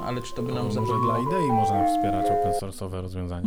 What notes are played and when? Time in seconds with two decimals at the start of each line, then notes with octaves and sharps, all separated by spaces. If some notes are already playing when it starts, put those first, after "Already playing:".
Already playing: F4 C6
0.32 A4 C#5
0.78 F#4 B5
0.91 C#6
1.03 C6
1.25 A4 C#5 B5
1.49 G5
1.73 D#4 F5
2.20 G#4 C5 F5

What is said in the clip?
Ale czy to by nam no, zapewniło... Może dla idei można wspierać open source'owe rozwiązania.